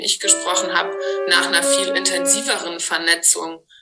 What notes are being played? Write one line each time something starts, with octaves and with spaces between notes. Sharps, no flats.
E4 D5
E4 C#5
G4 D5
C#5
G4
C#5
C#4
C#4
C#4
C#4